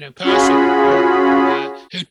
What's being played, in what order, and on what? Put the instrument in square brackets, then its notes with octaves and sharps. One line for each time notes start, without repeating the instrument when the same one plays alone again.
[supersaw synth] C#4 F4 F#4 G#4 B5